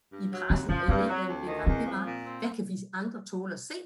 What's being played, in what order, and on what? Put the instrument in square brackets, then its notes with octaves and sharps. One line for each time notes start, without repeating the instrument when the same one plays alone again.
[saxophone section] G2
F#3
[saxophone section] D#2 [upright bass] C4
[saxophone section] F3 [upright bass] C#4
[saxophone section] G2 [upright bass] C4
[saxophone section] F#3
D2
D#3
[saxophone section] E2 [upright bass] C4
[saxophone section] F3
A#2
C4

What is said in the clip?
i pressen og i medierne dengang, det var, hvad kan vi andre tåle at se